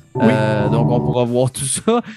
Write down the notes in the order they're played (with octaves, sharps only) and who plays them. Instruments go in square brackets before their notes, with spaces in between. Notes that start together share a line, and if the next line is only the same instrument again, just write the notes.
[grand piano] C3 A5
F#3
D2 A#5
D#3